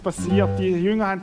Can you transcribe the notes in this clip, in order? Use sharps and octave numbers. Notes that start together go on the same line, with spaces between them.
F#2
F3
G2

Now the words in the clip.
passiert. Die Jünger haben